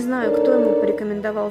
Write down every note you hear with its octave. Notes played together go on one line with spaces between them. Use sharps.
D4 D#4 A4 A#4 C#5 D5